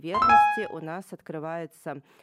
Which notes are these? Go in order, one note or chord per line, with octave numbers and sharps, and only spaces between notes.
C6
E6
G#5